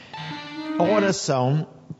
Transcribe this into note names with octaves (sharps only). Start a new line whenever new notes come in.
D#3 A5
D4
D#4
A2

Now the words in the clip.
A oração,